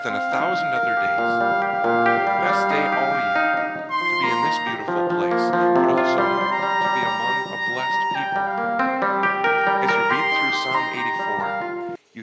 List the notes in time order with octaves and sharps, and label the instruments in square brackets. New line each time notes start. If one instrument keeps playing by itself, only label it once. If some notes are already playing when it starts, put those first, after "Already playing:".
Already playing: [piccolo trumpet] F5
[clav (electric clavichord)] C4
D#4
D#4
A#4
G4
A#2
G3
[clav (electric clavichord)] G4 [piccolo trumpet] F5
[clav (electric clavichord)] A#2
G4
G3
G3
D#4
G4
G4
D#4
D#4
D#4
[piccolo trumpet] C6
[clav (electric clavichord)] F3
[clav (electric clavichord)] A#3 [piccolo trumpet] A#5
[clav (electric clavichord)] D#4
G4
F3
F3
A#3
F3
C3
F4
[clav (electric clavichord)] G3 [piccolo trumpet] C6
[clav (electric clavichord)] G3
[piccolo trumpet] A#5
[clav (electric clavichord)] G3
G3
G3
G3
G3
G3
G3
[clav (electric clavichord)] G3 [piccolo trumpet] G5
[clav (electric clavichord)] G3
[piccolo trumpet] F5
[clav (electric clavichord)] A#3
C4
G3
G4
[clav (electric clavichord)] A#4 [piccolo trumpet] G5
[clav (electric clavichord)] G3
[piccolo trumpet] A#5
[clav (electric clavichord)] A#4
[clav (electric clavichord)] G4 [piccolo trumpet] C6
[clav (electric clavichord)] D#4
G4
[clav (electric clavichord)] D#4 [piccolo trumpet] A#5
[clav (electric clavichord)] G4
G3
[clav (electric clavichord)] A#4 [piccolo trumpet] F5
[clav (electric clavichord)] F4